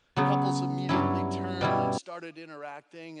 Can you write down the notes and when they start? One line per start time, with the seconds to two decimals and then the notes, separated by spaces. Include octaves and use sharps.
0.16 C#3 F#3 B3
0.89 G2 F#3 C#4 E4
1.61 B2 G3 C#4 E4